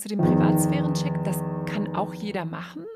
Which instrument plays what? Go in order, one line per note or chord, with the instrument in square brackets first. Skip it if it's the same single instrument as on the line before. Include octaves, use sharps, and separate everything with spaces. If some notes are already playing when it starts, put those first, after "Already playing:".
[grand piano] E2 D#3 [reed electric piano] F3